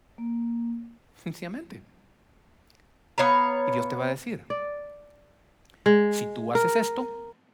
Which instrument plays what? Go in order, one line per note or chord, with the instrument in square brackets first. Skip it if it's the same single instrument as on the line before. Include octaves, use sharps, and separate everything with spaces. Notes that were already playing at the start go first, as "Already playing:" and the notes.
[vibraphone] A#3
[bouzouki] B3 C#5 F5 A#5
[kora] D5
G#3
A#4